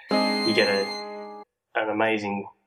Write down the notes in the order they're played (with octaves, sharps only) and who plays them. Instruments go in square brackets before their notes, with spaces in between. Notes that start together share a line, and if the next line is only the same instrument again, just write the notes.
[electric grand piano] G#3 D#5 [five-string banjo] C4 [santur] D4 D#4 G#4 [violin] C7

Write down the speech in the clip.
you get a an amazing